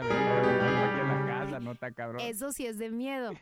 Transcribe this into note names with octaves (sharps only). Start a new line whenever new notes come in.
A#4
G3 G#4
B2
G3 G4
G3
G#4
G3 G4
C#3
G3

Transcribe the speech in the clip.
a venir caminando aquí a la casa, no está cabrón. Eso sí es de miedo.